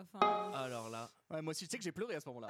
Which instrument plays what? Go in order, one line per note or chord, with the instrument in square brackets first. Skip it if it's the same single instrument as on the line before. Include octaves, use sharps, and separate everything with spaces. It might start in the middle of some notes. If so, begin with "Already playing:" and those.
[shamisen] G#4 D#5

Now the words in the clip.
Enfin, Alors là, Ouais, moi aussi, tu sais que j'ai pleuré à ce moment-là.